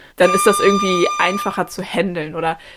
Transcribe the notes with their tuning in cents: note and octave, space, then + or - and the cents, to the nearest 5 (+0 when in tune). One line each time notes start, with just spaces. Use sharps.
D6 +35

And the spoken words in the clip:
Dann ist das irgendwie einfacher zu handeln oder